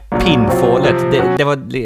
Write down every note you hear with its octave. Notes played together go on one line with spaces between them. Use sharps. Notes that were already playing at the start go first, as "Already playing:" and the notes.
C2 A#2 F#3
C3 F#3 C4 F4
C3 F3 C4
F#3 C#4 F#4